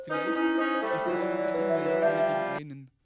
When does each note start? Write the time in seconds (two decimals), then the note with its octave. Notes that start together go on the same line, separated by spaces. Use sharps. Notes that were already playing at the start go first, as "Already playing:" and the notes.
Already playing: C5
0.10 C#4 D#4 B4
0.27 E4
0.34 C#4 D#4
0.42 E4
0.58 C#4 D#4 C5
0.75 C5
0.82 G3 A3
0.91 C5
1.06 E3 F#3 F4
1.22 D5
1.39 D5
1.54 B4
1.70 E5
1.86 B4
2.02 F3 G3 E5
2.19 E5
2.35 G5